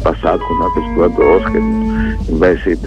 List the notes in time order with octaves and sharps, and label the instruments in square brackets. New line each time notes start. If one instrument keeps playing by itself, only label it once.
[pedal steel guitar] G#4
B5
A#3
C#5
A3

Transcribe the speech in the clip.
passato con altri giocatori che invece